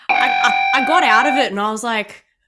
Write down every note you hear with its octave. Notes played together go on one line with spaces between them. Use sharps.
F#5 G5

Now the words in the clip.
I I, I got out of it and I was like